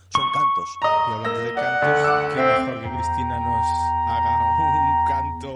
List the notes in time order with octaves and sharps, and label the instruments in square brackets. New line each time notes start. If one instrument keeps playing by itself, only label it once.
[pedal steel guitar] C#6
[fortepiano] D#5 A#5
[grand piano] A#3 E6 A#6
[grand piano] D5 [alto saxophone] F#5
[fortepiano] D2
[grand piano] D6 E6
[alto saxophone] C4 [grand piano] E5
[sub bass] E2 [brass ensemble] G5 A#5